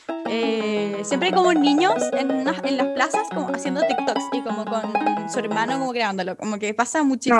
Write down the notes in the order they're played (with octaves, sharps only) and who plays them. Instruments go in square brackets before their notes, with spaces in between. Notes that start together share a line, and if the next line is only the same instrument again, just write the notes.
[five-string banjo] E4 A#5
A#3 A#5
C#4
G#3
E3
G#3
F#3 B5
A#5
F#3 F#5
F#3 E5
F#5
F#3
G#5
D#3 F#5
E5
B3
D#5
B3 C#5
D#3 D#5
F#3 C#5
C#4
C#4
E4
E4 G#5
F#3
C#4
F#3
D#3 E5
F#5
C#4 G#5
A#5
C#4 B5
C#4
G#3
G#3
G#3 A#5
G#5
D#4
G#5
E3
G#3
E3 A#5
E3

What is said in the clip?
Eh, siempre hay como niños en, una- en las plazas como haciendo TikToks y como con su hermano como grabándolo, como que pasa muchísimo.